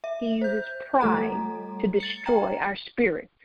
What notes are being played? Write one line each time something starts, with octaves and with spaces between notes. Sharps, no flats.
E5
C5 G6
G3 A3 A4 A#5
A6 C#7
G5 A#5